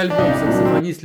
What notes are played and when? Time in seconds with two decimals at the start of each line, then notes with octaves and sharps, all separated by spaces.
0.10 D4
0.18 C2 D#4
0.46 A#2 F#3 A#3 D4
0.65 C4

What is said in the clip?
альбом саксофонист